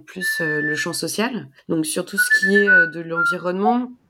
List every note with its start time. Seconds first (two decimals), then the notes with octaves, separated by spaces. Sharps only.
0.22 A6
2.18 F#6
2.30 A6
2.42 A6
2.55 A6
2.67 F#6
3.16 F6
3.64 F#5